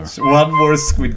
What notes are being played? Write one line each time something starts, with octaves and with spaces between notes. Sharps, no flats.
C6
C6